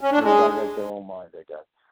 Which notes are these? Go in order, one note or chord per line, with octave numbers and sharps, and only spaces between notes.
C#4
D4
G#3